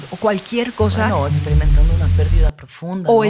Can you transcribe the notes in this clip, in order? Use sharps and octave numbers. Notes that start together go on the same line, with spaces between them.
F#2
D3
C2
F1
F2
F1